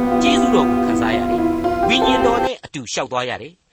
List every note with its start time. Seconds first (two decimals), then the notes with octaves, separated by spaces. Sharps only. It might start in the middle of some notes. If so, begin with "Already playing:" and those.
Already playing: B3 F4 G4
0.11 F4
0.19 E4
0.26 F4
0.36 G4
0.62 F4
0.87 E4
1.13 F4
1.32 F4
1.38 E4
1.64 F4
1.83 G4
2.01 C4 A4
2.21 G4